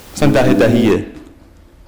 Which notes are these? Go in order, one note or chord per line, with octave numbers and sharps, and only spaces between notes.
G#2
G2
B2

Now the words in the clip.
مثلا ده دهیه.